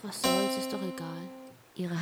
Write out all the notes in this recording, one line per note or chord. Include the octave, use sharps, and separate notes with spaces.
C4 E5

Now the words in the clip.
was soll's, ist doch egal. Ihre